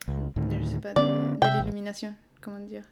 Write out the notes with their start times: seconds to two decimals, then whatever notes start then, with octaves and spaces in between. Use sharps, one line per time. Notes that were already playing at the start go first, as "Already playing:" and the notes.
0.08 C#2
0.36 D2 A2 D#3
0.96 D3 B3 C#4 D5
1.42 C3 E5 G5
1.59 A1